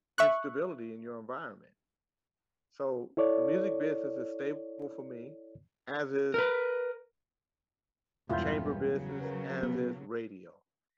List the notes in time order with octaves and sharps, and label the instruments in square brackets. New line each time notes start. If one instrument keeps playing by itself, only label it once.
[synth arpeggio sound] E5 C#6 F#6
[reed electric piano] E4 A4 C#5 D5
[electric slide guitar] A#4 B4
[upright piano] E1 G6 [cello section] E2 G2 B3 [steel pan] E4 F4
[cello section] C#3 F#3
[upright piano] A#4 B4
[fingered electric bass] B3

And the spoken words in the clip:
instability in your environment. So the music business is stable for me as is the chamber business as is radio